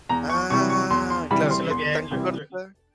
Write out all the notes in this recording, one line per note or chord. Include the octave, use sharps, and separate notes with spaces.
E2 A#5
C#6
C3 E3 G3 C#6
C#6
E2 C6
C6
C3 E3 G3 B5
C6
E2 C6
C3 E3 G3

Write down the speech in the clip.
Ah, claro. es tan corta.